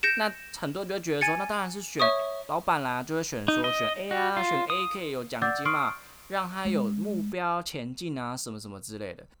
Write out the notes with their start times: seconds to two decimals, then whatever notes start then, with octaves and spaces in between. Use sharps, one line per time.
0.03 G6 A#6 C#7 D7 E7
1.21 G#5 G#6 A6 C#7
2.00 C#5 E5 C#6 D#6
3.48 D#4
3.64 D#5
4.11 F#4
4.37 F4
4.70 D#6
5.42 D5 F#5 D6 E6 G6 A6
5.65 C6 C#6 D#6 F6 C7 D7
6.65 G#3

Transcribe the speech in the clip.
那很多人就会觉得说，那当然是选 老板啦，就会选说选 A 啊，选 A 可以有奖金嘛，让他有目标前进啊，什么什么之类的。